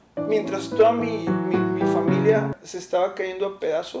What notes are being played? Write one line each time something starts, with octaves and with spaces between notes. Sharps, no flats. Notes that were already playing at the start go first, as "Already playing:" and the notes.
E3 D4 D5
A2 C#4 C#5
A2 B3 B4
E3 A3 A4
E3 F#3 F#4
A2 F#3 F#4
E3 G3 G4
C#3 F#3 F#4
C#3 A3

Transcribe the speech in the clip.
mientras toda mi, mi, mi, familia se estaba cayendo a pedazos.